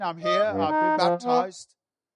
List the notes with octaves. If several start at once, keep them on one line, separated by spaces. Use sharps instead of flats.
D#5
G2
D#4
F3
B3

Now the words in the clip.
I'm here. I've been baptized.